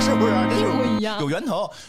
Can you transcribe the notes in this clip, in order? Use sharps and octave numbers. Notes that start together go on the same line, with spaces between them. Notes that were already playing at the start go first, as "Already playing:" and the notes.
Already playing: A2 A3 C4 D#4